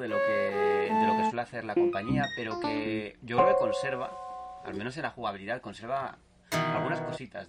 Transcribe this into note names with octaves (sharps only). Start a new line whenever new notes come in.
C#5
G#4
A3 A5
F3
D#6
C2
A#6
F4
D4
A2
C5 C#5 F#5 C6
B2 D#3 E3